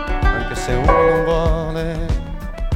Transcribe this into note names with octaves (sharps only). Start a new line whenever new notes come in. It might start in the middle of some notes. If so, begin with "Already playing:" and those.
Already playing: D4
F#3
G4
D4
F#3
F#3
F#3 B4 C#5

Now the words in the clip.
anche se uno non vuole.